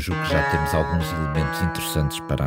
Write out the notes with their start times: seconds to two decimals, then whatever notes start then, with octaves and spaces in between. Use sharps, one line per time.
0.11 D#3
0.30 C#3
1.00 D#3
1.35 E3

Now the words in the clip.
julgo que já temos alguns elementos interessantes para